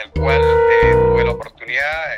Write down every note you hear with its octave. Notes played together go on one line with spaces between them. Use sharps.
D#2 A#4 B4
B1